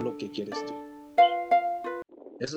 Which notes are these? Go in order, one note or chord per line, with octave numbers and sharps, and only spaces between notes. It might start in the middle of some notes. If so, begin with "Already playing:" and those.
Already playing: D4 A4
D4 A4 D5
F4 B4 F5
F5
F4 B4